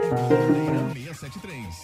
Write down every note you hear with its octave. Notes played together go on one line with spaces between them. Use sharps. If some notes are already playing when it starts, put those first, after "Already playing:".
Already playing: G#4 A#4
B2
D#3 A#4 C5
D#3
C3